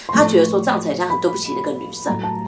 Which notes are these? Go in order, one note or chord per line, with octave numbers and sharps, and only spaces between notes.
C6
A2 F3 A3 C#6
B5
A2 F#3 A3 A#5
A5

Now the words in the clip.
她觉得说这样子好像很对不起那个女生，